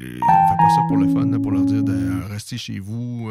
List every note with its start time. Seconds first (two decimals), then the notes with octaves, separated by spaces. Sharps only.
0.22 A#5
0.28 E3 G5 A5
0.59 E3 G#5 A#5
0.90 C#4
1.21 A2
1.52 C#4
1.83 A2